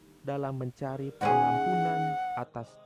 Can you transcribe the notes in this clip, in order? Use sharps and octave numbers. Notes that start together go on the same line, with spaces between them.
D#2 C#4 G#4 F#5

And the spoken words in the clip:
dalam mencari pengampunan atas